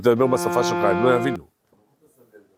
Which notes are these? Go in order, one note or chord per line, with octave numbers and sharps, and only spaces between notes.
F3